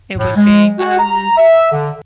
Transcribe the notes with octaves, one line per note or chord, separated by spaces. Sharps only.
A2
G#3
F#4
A#5
E5
D3